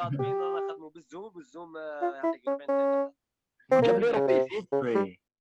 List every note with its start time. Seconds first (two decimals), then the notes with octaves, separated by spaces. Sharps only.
0.19 G4
2.01 F4
2.23 E4
2.47 C#4
2.68 C#4
3.71 C4
3.82 A#3
4.16 C#3
4.28 C3
4.72 C#3
4.95 G3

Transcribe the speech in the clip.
قاطبين رانا نخدموا بال Zoom بال Zoom آه، يعطيك 40 دقيقة. جاب لي يزيد free